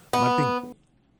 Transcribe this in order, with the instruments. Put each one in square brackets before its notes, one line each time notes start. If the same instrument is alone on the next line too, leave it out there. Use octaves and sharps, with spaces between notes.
[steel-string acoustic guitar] B3